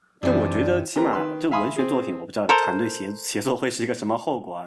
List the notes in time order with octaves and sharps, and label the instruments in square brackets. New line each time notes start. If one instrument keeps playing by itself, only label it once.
[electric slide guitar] F#2 [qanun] C3 E3 [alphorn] D4 [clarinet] D5
[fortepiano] C4 G4 A#4 B4 A#5
D#3 B4 C6
E5 F5 G#5 B5 C6 D#6
C4 G#4
[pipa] A4 A#4 C5